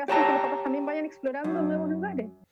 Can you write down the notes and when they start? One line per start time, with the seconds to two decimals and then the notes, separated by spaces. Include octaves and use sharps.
0.08 G4 C#5 A5 A#5
1.44 F#2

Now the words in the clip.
hacen que los papás también vayan explorando nuevos lugares,